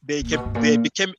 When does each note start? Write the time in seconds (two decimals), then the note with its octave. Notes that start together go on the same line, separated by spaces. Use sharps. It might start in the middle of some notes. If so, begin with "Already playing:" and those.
0.21 A#2
0.33 B2
0.45 G2
0.55 A#2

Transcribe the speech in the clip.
they came, they became